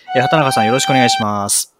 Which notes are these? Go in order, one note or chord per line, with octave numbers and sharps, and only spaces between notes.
F#5
G5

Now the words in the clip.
えー畑中さんよろしくお願いします。